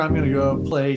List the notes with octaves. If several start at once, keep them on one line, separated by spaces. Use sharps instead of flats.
F#1 F2 C3 D#3 G3
C3 D#3 G3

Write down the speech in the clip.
I'm going to go play